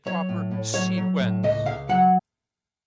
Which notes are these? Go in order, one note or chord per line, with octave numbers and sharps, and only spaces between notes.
F#3 C#5
A2
A2
F#3 C#5
F#3
A2
C#2 D#5
C#2 F5
F#3 F#5